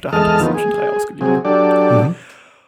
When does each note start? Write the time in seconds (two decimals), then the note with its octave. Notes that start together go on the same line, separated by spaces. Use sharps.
0.13 E2 G#3 A4 D#5 A5 F6
0.40 D#2 D#3 F3 B3
0.55 G#4
1.21 C3 F#3 G#4
1.45 F#3 D4 G4 A4 D5